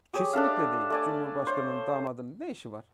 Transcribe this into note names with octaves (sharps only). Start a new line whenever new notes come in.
G4 G#4 C#5
D4 A4 E5 F5
A3 D5 G#5
C5 C#5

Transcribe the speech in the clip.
Kesinlikle değil. Cumhurbaşkanının damadının ne işi var?